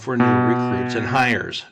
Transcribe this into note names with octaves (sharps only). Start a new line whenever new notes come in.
B2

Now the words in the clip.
for new recruits and hires.